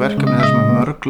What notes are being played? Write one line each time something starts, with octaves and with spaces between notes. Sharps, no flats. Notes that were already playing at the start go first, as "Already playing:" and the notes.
Already playing: G#3
C#3
D#5
E5
G#3 D#5
B3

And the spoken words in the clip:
verkefni þar sem mörg